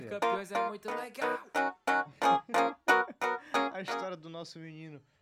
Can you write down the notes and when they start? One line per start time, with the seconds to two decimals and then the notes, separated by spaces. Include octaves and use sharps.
0.22 F3 A#3 F4
0.55 F3 A#3 F4
0.88 D#3 F#3 B3
1.21 D#3 F#3 B3
1.55 D#3 F#3 C#4 F#4
1.87 D#3 F#3 C#4 F#4
2.22 F3 A#3 C#4 G#4
2.54 F3 A#3 C#4 G#4
2.88 F#3 B3 F#4 A#4
3.21 F#3 B3 F#4 A#4
3.54 F#3 A#3 C#4 G#4
3.88 F#3 A#3 C#4 G#4